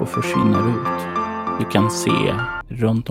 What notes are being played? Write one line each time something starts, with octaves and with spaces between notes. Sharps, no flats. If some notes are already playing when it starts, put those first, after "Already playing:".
Already playing: F2
D6
F3
C6
F2 D6
F2 D6
A3 D6
F2 D6
F3 C6
F2 D6
F6